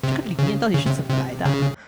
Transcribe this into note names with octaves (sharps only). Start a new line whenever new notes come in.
C3
C#3
C#3
C3
C3
C#3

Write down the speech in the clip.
这个理念到底是怎么来的？